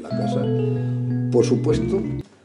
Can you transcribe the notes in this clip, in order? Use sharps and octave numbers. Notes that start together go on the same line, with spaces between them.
B2 G#3 B3 E5
F5
B4
B2 B3 A4
G#4
B2 B3
B2 B3
B2 B3 D4
C2 C3 F3 A3 E4
F4
E4
C3 D4